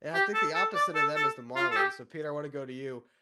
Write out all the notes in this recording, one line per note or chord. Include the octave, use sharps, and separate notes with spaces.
G4
A4
A4
D5
A4
A4
F4
A4
G4